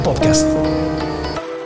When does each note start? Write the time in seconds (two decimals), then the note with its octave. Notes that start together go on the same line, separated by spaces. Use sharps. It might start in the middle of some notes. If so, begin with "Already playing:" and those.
Already playing: C#2
0.21 D#3 D#4
0.56 D#3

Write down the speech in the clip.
podcast.